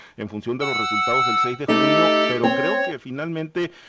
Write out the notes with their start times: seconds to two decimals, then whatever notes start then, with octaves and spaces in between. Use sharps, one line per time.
0.61 F#5 E6
1.68 A3 D#4 G4 A4
2.43 C4 C#5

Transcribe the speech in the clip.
en función de los resultados del 6 de junio, pero creo que finalmente,